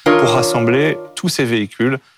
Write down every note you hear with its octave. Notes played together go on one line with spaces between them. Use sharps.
D#3 D4 F4 A#4 C#5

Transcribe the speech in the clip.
pour rassembler tous ces véhicules.